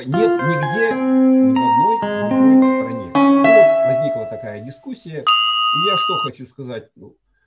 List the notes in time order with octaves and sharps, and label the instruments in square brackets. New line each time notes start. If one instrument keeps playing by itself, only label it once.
[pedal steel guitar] F4
C5
G#5
C4
A#5
G#3
C4
C5
[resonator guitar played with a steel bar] C#4
E5
[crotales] D#6 F7